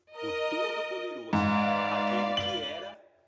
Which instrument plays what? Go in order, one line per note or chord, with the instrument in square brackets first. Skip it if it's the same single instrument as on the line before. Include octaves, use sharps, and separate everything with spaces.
[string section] A#4 D#5
[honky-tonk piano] G#2 [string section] B4 D5 F5
[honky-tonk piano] F#7